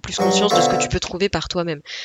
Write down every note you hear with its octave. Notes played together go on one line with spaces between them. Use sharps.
G2 F#3 C#6
B2 D3 C4 F4 E5 C#6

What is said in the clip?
plus conscience de ce que tu peux trouver par toi-même.